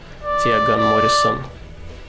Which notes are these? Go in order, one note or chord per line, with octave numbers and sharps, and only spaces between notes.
D5
D5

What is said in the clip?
Тиаган Моррисон.